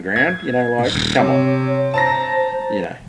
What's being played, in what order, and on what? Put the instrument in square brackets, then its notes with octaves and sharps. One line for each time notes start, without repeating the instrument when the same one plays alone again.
[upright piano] G#6
[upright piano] C3 [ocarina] C#5
[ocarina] C5 [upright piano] A5 A#5 A#6